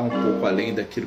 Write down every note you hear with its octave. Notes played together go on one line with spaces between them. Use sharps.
A#2 G3 C4 D#4 G#4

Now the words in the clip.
um pouco além daquilo